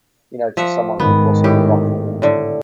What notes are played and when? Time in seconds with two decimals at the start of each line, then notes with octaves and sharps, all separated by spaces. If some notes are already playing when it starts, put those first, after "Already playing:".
0.57 F3 E5 F#5
1.00 G#2 D#3 B3
1.44 A2 G4
2.22 A2 D3